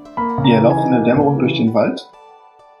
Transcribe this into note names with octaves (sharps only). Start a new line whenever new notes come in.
A#3 B5
C#3
A#5
E3
G#5
D#4
A#3
C#3
E3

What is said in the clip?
Ihr lauft in der Dämmerung durch den Wald.